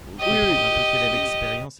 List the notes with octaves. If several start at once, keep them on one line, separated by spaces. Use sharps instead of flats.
G4 D#5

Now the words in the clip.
euh, comprendre Oui, oui, un oui. peu quelle est Oui. l'expérience.